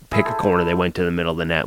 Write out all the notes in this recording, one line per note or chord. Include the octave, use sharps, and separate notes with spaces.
E4 G#4
A4 C5